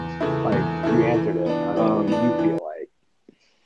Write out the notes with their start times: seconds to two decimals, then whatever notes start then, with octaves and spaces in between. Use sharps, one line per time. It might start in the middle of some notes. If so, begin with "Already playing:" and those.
Already playing: E2
0.20 C#3 E3 A3 E4
0.52 E2
0.83 C#3 E3 A3 E4
1.14 E3
1.46 B3 D4
1.77 E3
2.07 B3 D4
2.39 E3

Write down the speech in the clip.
like, you answered it. I mean, what do Um, you feel like